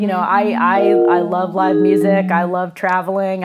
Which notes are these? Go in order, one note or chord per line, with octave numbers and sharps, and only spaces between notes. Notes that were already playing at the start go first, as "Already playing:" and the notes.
A#3
F4 A#4 D#5 F#5
G#3
D#4
G#4
F#3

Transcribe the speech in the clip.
You know, mm-hmm. I, I, I love live music. I love traveling.